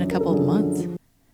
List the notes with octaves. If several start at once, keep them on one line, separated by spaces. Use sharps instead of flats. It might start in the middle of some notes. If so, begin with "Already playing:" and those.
Already playing: F#2 D3 F3
A#4
A4
F#2 D3 F3 G#4
F3